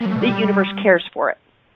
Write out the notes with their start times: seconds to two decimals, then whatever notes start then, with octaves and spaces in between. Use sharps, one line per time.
0.01 A#3
0.06 F#3
0.11 A3
0.16 B2
0.21 G3